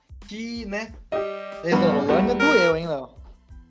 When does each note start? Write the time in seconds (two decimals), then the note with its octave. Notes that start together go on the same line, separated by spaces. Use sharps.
1.12 G3 G4 D#5
1.72 G2 G3 B3
2.09 E2 G3 A3
2.40 A#4